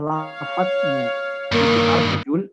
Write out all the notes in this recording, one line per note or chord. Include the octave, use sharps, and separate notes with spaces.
C#5 F5
G2 D#3 A#3